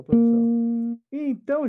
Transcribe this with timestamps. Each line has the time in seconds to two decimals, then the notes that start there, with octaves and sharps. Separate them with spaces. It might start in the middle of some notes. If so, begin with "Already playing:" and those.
0.12 A#3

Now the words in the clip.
a produção. Então,